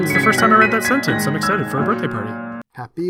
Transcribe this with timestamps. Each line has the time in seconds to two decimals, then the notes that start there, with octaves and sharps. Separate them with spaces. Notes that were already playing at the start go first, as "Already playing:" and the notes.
Already playing: G#2 D#3 F#3 G#6 B6
0.10 C#7
0.15 G#6 B6
0.23 C#7
0.31 B6
0.38 A#2 F#6 A#6
0.42 F#3
0.61 B6 D#7
0.85 G#6 B6
1.08 G#2 D#3 G#3 F#6 A#6
1.43 E6 G#6
1.78 A#2 F#3